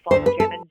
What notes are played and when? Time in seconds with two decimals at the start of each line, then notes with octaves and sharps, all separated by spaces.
0.11 D2 D3 C5
0.26 B4
0.40 A4